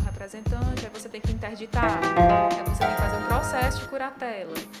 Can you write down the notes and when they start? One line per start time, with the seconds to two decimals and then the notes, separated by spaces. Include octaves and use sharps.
1.82 E3
2.02 G4
2.16 F3
2.29 G#3
2.81 F3 G#3 D#4 A#4 E5 F#5 G5 F6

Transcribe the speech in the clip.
representante, aí você tem que interditar, aí você tem que fazer um processo de curatela,